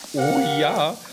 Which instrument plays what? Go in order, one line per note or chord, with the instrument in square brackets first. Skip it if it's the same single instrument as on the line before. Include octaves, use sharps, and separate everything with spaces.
[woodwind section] G4 A#4 F#5 [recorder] F5